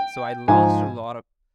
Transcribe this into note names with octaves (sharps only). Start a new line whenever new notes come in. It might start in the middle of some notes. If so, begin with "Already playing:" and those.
Already playing: G5
G#2 F3 G#5